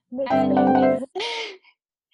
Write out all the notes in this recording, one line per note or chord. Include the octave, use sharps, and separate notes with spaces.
G2 D3 G3 C4 E5 G5
D5 F#5
G5
F#5
C5 E5